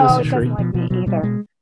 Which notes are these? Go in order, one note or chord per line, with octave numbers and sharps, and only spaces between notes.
B2 D#3
B2
B2
B2 F3
B2 F3
B2 F#3
B2 G3
B2 G#3